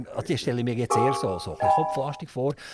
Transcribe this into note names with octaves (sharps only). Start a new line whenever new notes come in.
G4 A#4 F5 G#5 C#6 D6
D#5 G5 G#5 B5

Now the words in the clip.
Äh, die stelle ich mir jetzt eher so, so ein kopflastig vor,